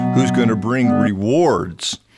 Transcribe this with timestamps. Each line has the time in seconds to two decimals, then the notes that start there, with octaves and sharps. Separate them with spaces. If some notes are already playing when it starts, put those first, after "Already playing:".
Already playing: B2 F#3 B3
0.80 D3 G3 B3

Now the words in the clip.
who's going to bring rewards